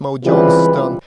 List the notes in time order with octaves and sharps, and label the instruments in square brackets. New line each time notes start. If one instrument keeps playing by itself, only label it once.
[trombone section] C#2 C3 E3 G3 F4 B4